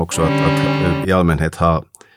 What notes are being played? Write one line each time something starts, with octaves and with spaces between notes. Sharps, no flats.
D3 G3 C#4